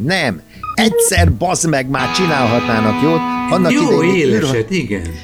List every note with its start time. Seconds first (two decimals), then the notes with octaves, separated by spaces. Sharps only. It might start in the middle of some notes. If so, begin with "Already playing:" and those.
0.63 D#6
0.78 A3
0.91 A#4
1.17 F2
1.99 B3 G#4